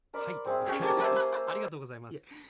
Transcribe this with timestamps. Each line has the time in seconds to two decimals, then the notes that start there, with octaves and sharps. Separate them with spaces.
0.14 A#4 D5 B5 C6
0.45 C4 G#4 E5
0.69 C#4 G#5
0.81 G3 A#3 A5
1.01 C5 C#5 E5 G#5
1.48 C6